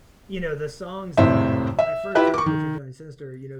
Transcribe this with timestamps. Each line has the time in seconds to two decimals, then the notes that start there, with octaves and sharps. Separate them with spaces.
1.17 G#1 F2 A2 C3 C5 E5
1.79 E5
2.15 E4 F4 G4 B4 E5
2.34 C#6 D6
2.46 D#3